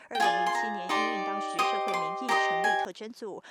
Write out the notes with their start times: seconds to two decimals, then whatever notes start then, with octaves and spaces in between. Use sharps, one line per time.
0.15 G5
0.20 F4 G#4 D5 G#5
0.46 C6
0.55 A#5
0.89 D#4 G4 D5 C6
1.59 G4 C5 D#5 D#6
1.88 D6
1.94 C6
2.29 G4 C5 D#5 A#5
2.64 G#5